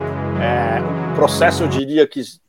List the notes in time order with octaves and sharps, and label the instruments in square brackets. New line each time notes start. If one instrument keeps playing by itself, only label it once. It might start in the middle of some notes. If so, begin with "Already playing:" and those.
Already playing: [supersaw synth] F#2 C#3 E3 G#3
F#3
F#3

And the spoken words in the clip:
É, um processo, eu diria que